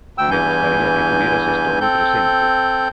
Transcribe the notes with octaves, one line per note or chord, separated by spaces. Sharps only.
D2 G5 E6
E2 G2 E3 G#5 G6
C4 A4 G6